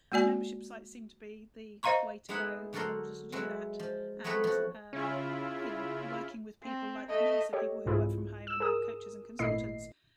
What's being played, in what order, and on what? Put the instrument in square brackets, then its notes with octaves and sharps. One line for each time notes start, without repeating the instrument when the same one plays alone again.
[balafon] G#3 A#3 F#4 D5 G#5
C5 D#5 F5 A#5 C6 C#6
[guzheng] G#3 B3 D#4 G#4 E5 F#5
D3 F#3 F#4 A4 A#4 C6
F#3 G#3 B4 E5
F3
F#3 A3 B3 C4 B4 C#5
F3 F#4
[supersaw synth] C#3 E4 F4 [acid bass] C#4
[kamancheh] C4
A3 D#5
[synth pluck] G4 A4 C#5 D#5
C2 G#2 E4 F4 G#4
E6 E7
G#4 A#4 D#6
G#1 A#2 A3 E4 D#5 C7